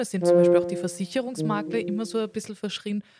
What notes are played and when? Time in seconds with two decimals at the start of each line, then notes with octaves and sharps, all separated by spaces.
0.22 F3
1.38 D#3
1.67 F3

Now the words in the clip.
Es sind zum Beispiel auch die Versicherungsmakler immer so ein bisschen verschrien.